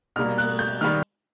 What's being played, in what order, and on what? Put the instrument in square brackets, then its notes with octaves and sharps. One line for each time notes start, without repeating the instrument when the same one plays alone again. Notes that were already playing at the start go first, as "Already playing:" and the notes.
[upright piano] B2 G3 A#3 F6
F#6
G6
D#3 G3 B3 F6